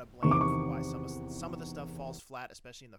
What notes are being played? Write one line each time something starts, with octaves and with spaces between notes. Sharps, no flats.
E2 C3 D#3 C#6
D6
C#6